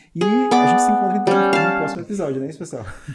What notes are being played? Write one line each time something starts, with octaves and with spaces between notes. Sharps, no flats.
G#4
B3 D5 D6
G3 C#4
F5 A5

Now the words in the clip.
E a gente se encontra então num próximo episódio, né, pessoal?